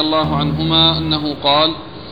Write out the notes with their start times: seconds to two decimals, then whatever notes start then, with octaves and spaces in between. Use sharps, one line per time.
0.24 D#2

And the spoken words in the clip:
الله عنهما أنه قال